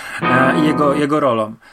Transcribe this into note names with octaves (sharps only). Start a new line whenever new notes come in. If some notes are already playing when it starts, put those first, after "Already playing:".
E2 F3 B3 D#4 F#4 D#5